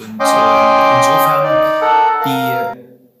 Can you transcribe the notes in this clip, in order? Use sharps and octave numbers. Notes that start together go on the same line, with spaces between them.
C#4 D#5 G5 C6 D6
D#4 D5
A4 A#4 F#5
A#4 F5